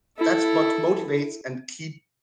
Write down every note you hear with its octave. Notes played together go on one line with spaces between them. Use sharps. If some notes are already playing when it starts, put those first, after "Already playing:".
E4 A4